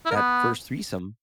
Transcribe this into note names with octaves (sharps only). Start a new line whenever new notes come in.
E4
A#4
B3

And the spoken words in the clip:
that first threesome,